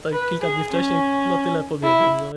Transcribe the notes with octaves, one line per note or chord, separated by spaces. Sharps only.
B4
G#4
C#4
E4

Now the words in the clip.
tak kilka dni wcześniej, no tyle pobiegłem. No